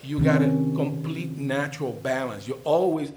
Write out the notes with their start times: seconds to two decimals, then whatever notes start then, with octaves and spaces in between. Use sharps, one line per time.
0.18 C3 D#3 C4 C#4